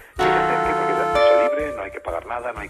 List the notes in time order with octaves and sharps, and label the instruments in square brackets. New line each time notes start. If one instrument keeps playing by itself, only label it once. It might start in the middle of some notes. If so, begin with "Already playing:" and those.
[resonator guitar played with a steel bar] D#3 F#3 F#4 [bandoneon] F4 A4
[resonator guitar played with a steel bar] D5